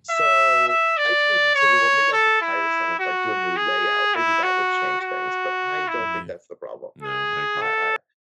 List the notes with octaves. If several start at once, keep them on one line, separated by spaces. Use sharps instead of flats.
E5
E5
D5
C#5
A4
E4
F#4
G#4
E4
F#4
F#4
E4
G#4
A4